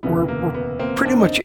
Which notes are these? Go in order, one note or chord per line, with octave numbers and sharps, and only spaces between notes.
E1 D2 C#3 E3 B3
A#3
B3
A#3 C4
C4 D4
D#4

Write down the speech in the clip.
we're we're pretty much